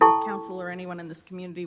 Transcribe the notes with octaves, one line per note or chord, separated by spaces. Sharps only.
E4 A4 G5 A5 C#6